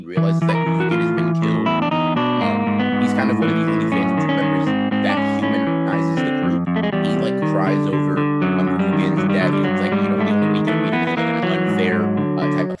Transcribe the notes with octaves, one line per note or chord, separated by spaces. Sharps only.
E3
E3
B4
A#4
E3
F#4
A2 F4
E3
A2
E2 E4
D4
E2 D#4
B2 D4
G#2 A#3
G#2
B3
G#2
A2
E3
A2
F#2 C#4
D#3
C#4
D#3
G#2 C4
G#2 C4
D4
G#2 C#4
A2 C#4
E3
E3
D3 C4
F2
F2
A3
G#3
E2 G3
C3
D#3
D3
D3
D3
F#2 F#3
F#2
G3
D#3
G2 F#3
G3
D3 F#3
G3
G2 F#3
G#2 G3
G#2 A3
G#3
D#3
E3 A3
E3 B3
B3
E3 A#3
E3 F#3
G#2
G#2
D3
D3